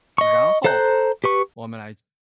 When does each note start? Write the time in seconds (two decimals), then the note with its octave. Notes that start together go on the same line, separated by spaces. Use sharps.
0.18 D#5 C#6
0.64 A4 C5 A#5 F#6 G6
1.24 G4 B4 C#6